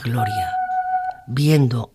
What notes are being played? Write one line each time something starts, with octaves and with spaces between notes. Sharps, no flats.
F#5